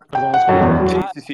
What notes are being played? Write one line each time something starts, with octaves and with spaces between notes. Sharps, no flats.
G5
F#5
F#2
E2
F#3